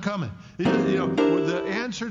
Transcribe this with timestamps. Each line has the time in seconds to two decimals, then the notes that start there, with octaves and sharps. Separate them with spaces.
0.65 F#2 E3 G3 A#3 C4 D#4
1.17 D4 E4 G4 A#4 C5